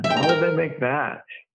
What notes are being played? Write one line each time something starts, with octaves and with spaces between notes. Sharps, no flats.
E5
G5
A#5
G5
A#4